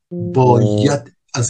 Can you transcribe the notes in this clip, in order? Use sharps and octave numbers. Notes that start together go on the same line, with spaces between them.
F3
G#2